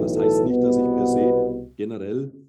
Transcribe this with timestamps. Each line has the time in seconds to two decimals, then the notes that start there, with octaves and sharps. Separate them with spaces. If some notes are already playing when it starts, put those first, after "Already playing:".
Already playing: B1 A2 E3
0.17 A4
0.48 C2 B2 B3